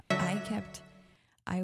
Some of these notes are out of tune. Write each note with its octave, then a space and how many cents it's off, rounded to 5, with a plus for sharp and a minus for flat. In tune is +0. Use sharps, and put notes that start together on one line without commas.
D3 +0 F#3 +0 E5 -15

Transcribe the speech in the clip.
I kept. I